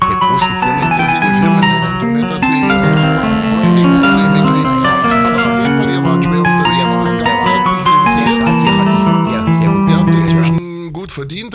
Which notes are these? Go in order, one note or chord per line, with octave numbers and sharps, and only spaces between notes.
F#3 C#6
F#3 B5
F#3 A#5
B3 A5
E3 A5
G#5
B3 G5
G#5
G3 G#5
E3
F#3 A#5
F#3
A#3
F#3
C4 A5
G3
F5
D#3
F5
C4
A3
A3
F3
C#4
G3 F5
D#3
C4
C4
F#3 D5
A#3
E5
F#3
F5
A#3
C#3 F#5
C#3
F3
F3
F3 G#5
F3 A#5
A#3
A#3
B3 A#5
F#3 B5
F#3 C#6
F#3 C6
A#3 G#5
A#3 A#5
E3 A5
G3 A#5
A3
E3
A3
E3
G3
E3
E3
E3